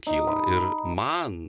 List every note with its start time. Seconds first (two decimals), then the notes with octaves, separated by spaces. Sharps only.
0.07 D#4
0.27 B5